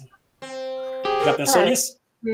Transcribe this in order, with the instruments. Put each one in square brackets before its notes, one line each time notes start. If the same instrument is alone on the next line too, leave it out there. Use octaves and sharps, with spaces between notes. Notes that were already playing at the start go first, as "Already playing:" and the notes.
[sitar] C4
[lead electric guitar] G4 [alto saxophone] G#4
[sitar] C4 [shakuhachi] A#4